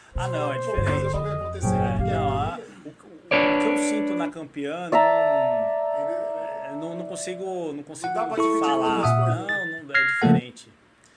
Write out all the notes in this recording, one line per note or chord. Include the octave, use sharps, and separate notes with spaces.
B2 C5
G2 D3
F2 D#5
G1 A#2 F#3 C#4 G#4 C5 G5
D3 G4 F5
D4 B4 C#5 D5
D5 E5 A5 A#5
F#5
E4 A4 C#6
A#2 E5 F#5 D#6
A6
F6 G#6 A#6 C7
C#3 F3 A3 A#3 A4 F#5